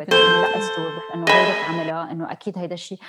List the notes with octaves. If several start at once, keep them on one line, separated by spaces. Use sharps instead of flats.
A4 C5
G#3 D#5 E5 G#5 B5